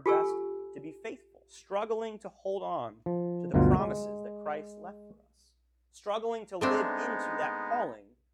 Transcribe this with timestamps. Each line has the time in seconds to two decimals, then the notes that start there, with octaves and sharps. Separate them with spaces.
0.06 F4 G4 A4 G#5 C#6 E6
3.06 F3
3.54 G1 D2 B2 F#3 F4 F5
3.80 G#3
6.61 G#3 A3 B3 C4 D4 D#4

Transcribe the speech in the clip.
best to be faithful, struggling to hold on to the promises that Christ left for us, struggling to live into that calling